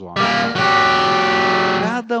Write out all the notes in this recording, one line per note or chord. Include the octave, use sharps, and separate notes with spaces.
G3 A#3
F#3 G4